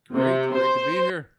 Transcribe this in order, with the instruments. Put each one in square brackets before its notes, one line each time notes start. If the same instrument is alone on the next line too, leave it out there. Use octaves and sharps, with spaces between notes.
[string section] C3
C5